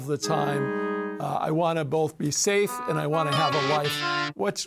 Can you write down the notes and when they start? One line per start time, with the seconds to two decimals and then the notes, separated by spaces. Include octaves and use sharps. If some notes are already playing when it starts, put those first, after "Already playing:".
0.21 G3 G#3 D#4 G#4
2.67 B3
3.13 C#4
3.32 D5 D#5
3.52 G#3 G4
3.85 D3
4.02 F4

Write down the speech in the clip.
the time. Uh, I want to both be safe and I want to have a life. What's,